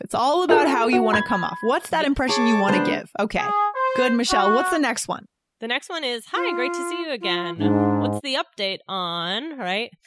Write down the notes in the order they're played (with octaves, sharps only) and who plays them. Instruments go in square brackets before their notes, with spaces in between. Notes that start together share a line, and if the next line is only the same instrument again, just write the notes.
[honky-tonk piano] F4 G#4 A4
F#4
B5 G#6
[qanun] G#4 [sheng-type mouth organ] C#5 D6 [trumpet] A5
[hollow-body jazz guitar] C#2 D4 [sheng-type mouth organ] B3 [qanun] C5
[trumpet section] G#4
C5
F#4
[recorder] F4
F4
[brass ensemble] G#2 [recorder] D4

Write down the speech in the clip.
It's all about how you want to come off. What's that impression you want to give? Okay. Good, Michelle. What's the next one? The next one is, hi, great to see you again. What's the update on, right?